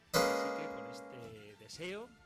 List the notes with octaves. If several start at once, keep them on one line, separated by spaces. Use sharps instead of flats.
G#3 A#3 C#4 B4 D#5